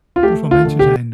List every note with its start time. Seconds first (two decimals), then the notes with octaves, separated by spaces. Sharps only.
0.16 F4
0.23 A3 G4
0.51 F4
0.65 D3
0.79 G4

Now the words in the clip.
Hoeveel mensen zijn